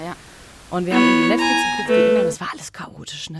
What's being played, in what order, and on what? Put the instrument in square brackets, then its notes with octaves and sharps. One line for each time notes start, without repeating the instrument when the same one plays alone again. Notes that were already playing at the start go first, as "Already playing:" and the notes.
[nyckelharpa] B3 C#5 [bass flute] E4
[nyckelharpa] G#5 A#5
[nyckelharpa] A3 [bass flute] B4